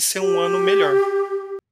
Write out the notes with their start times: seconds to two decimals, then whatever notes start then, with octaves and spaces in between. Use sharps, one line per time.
0.20 G4